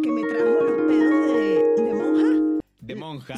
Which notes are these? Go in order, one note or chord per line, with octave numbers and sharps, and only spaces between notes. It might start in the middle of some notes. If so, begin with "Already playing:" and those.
Already playing: C#4 D#4
C#5
A#4
F4
G#4
C#4
D#4
F4
G#4
A#4
C#5
C#5
A#4
G#4
G#4
D#4
F4